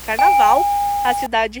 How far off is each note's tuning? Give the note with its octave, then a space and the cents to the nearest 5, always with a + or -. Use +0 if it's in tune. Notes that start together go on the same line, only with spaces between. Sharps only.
G#5 -40